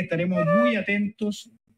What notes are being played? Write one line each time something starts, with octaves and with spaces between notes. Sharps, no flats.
D#5
D5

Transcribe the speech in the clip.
estaremos muy atentos,